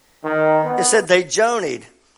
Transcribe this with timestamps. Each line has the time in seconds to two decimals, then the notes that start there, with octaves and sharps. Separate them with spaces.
0.24 D#3
0.65 B3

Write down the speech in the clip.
It said they journeyed